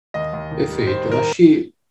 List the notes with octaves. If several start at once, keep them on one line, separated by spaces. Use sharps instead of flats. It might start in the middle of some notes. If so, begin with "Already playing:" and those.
D#2 D#5
D#2
D#3
G3
G3 C5
D#3
A#4